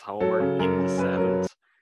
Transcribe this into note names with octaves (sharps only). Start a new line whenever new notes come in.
F#3 A4
C#3
F#2 A#4
F#2
F#2 B4
F#3 A#4